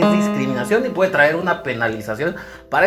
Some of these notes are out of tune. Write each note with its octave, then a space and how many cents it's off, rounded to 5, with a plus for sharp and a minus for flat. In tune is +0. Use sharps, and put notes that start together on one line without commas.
G#3 -5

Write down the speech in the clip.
es discriminación y puede traer una penalización para